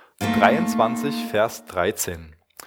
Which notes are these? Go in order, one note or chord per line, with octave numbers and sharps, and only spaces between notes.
A3 A#3 D#4 F4